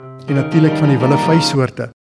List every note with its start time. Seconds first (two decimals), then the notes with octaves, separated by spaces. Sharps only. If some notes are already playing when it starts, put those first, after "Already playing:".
Already playing: C3
0.28 C#3
0.36 D#3
0.51 C#3 F3
0.67 D#3 G3
0.84 F3 G#3
1.00 G3 A#3
1.11 D#3 G3
1.22 C#3 F3
1.33 C#3 F3